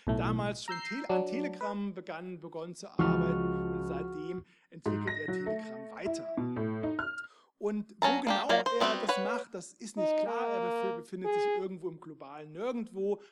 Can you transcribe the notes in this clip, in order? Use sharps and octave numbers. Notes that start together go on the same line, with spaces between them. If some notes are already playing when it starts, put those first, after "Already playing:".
B1 A2 A3
A#5 E6 G6 C7
F#3 D4
B4
C#2 E3 F3 F#4 C#6 F6
G#2
A#6
F#3
A3
E4
B2
A2
D#4
F6
F#3 C#4 A5 A#5
A#3 D4 G4
F#3 A#3 A#4 D5
C5
G3 B3 C4 D#4 F#4
B4 C#5 F#5
D#4
A#3
G#4